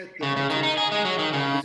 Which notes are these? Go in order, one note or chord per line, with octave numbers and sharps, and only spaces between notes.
C#3
C#3
D#3
D#4
G#4
G#3
F#3
D#3
C#3